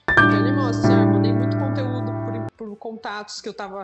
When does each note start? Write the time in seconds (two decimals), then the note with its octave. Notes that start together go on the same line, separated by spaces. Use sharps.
0.08 A6
0.17 A2 G3 D4 D6 G6
0.83 A2 G3 D4